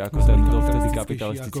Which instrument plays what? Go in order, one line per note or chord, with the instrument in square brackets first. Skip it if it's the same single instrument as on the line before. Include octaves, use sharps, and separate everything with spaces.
[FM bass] A1 [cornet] D4